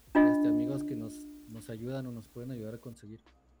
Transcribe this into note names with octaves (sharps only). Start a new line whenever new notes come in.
D4 F4 D#5